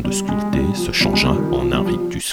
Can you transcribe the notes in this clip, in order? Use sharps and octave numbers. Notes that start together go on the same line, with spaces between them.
G3
G#3
G3
F3
G3
G#3
G3
F3
D#3
F3
F3
G3
F3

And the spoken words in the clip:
de sculpter se changea en un rictus